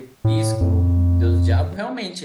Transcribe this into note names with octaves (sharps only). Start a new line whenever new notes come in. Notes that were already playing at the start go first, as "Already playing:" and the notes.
A2
F2